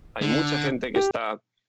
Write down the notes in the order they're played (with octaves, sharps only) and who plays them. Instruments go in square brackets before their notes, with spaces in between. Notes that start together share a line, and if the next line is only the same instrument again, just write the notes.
[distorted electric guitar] D3
[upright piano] G4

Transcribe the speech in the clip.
Hay mucha gente que está,